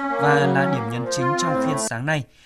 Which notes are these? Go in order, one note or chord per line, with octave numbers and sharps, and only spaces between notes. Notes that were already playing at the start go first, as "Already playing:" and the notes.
Already playing: C#4
A#3
C#3
F#3
C#4
A#3
A#2
F3
F4
C4
A2
A3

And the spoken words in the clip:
và là điểm nhấn chính trong phiên sáng nay.